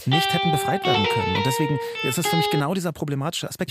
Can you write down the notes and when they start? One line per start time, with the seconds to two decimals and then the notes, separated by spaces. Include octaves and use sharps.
0.13 G4
0.85 F#4
0.94 A4
1.04 A#4
1.20 A4
1.35 A#4
1.95 A4
2.25 G#4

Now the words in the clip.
nicht hätten befreit werden können. Und deswegen ist es für mich genau dieser problematische Aspekt.